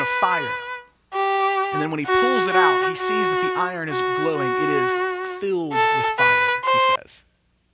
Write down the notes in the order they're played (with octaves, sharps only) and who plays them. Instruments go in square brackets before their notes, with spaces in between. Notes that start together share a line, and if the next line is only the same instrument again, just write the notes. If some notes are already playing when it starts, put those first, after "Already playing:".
Already playing: [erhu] B4
G4
F#4
F#4
F#4
F#4
F#4
A4
B4
C5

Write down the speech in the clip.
a fire. And then when he pulls it out, he sees that the iron is glowing. It is filled with fire, he says.